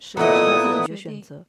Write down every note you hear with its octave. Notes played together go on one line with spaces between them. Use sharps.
A#2 A3 B3 E4 D#5 F#5 A#5 D#6